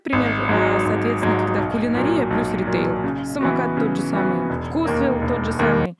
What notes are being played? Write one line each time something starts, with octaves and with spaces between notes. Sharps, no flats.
G#1
G#2 F#3
G#1
G#2 F#3
B1
A#2 F#3
B1
A#2 F#3
C#3
E3 B3 F#4
C#3
E3 B3 F#4
E1
D#2 D#3 A#3
E1
D#2 D#3 A#3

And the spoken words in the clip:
пример, э, соответственно, когда кулинария плюс ритейл. Самокат тот же самый, вкусвилл тот же самый.